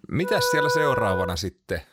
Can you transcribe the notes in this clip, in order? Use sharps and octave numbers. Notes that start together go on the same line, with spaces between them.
B4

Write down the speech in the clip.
Mitäs siellä seuraavana sitten?